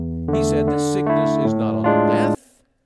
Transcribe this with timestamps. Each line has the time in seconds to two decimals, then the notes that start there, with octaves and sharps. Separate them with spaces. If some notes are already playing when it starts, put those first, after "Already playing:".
Already playing: E2
0.28 D3 A3
0.68 D3
1.06 A3 E4
1.45 A2
1.84 G#3 D4 F4